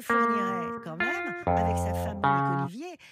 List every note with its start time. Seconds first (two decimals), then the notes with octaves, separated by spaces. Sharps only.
0.10 A#3
1.00 F4
1.47 F2
2.24 C#3